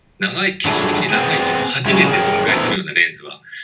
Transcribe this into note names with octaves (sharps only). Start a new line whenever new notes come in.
D3 F#3 G3 A3 G#4
B3 C4 G#4
C#3 G#3 E4 F#4 G#4
G#4 A#4 C#5 G5
D3 A3 B3 E4 A#4 C5